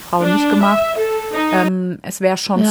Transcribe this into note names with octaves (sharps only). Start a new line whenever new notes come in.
D4
E5
A4
D#4